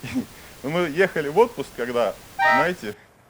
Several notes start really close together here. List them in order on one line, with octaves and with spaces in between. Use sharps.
G5 A#5 D#5 E5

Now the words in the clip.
Мы ехали в отпуск, когда, знаете,